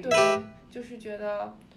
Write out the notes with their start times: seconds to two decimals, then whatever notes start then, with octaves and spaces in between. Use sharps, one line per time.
0.11 E5
0.14 B4
0.17 G4